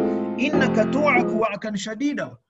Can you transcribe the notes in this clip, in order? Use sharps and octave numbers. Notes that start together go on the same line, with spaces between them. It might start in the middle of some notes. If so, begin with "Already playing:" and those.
Already playing: A2 G#3 C4 F4 A4
F2 C3 F3 A3
F3 G#3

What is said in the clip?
innaka tu'aku wa'akan syadida.